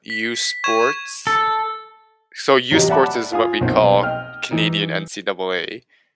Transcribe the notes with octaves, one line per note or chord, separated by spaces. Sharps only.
B6
C#6 G#6 E7
A4
A1 C3 F#3 G4 D#5 A#5
D5 E5 F#5 A5 B5 D6
F4 F5 G#5 D#6
B1 A#3 C4 D#4
D#5 G5 F6
E3 D#4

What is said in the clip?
U Sports. So U Sports is what we call Canadian NCAA.